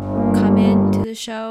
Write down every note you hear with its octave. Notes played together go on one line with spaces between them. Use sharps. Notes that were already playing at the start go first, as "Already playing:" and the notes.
Already playing: G1 G2
A#3